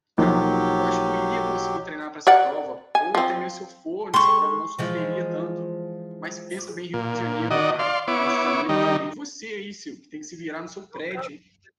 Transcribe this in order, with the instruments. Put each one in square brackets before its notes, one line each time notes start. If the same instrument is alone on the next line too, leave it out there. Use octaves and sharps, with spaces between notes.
[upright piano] B1 F3 A#3 [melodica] F#3 G4
[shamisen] A#4 D5 F#5
G#5
F3 C4
[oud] G#3 G4 A4 [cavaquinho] C6 C#6
[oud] E3 F3 G#3
[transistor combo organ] A#2
D#3 F#4 D5 D#5
D5 F5 C6
B3 E4 C#5 D6
D#3 G3 D#4